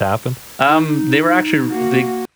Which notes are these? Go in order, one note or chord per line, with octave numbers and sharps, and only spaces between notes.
D#4
A#3 F#4